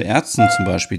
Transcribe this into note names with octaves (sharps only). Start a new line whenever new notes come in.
F5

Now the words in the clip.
Ärzten zum Beispiel,